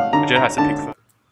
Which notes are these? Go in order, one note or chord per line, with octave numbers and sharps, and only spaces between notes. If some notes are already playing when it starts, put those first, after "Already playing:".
Already playing: A3 F5 F#5
D3 A#5
A#5
D3 A5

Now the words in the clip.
我觉得还是 Pickford。